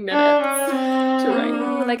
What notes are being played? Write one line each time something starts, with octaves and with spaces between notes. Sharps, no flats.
D4
C#4
C4
A#3
B3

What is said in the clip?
minutes to write. Ooh, like